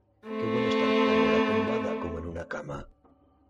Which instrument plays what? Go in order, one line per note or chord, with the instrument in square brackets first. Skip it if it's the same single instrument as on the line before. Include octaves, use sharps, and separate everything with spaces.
[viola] A3 C4